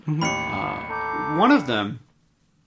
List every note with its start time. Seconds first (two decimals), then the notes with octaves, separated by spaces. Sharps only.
0.22 A1 D#2 B5 C#7
0.90 A4 A#5 D6 G6